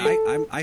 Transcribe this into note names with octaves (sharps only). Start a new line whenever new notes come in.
A4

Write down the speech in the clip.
I I'm, I